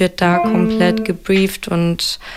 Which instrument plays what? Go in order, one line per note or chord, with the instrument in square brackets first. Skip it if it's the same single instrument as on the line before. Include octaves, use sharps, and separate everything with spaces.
[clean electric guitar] F3
F4
A3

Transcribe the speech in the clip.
wird da komplett gebrieft und